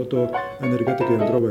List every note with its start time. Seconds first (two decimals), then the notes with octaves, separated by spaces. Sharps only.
0.16 E4
0.33 C#5 F#5 C6 A6
0.63 C#5 C#7
0.87 G4 F5
1.00 C3 F4 A#4 C5 B5 E7
1.19 E4 G#4 A4 D#5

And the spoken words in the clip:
oto energetyka jądrowa